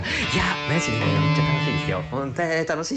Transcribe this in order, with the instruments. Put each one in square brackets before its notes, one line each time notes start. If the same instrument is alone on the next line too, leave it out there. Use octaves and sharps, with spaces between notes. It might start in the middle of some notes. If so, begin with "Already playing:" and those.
[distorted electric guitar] D3
[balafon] D#3 C#4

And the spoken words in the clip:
いや、マジでね、めっちゃ楽しいですよ。本当に楽しい。